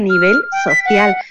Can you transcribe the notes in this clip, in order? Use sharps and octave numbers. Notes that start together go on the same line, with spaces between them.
F6
G5
B6
F#5